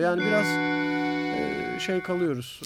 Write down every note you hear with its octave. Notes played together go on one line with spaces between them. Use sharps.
E3 D4 F#4 F#5 F#6 C7 D7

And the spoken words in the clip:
Yani biraz e, şey kalıyoruz.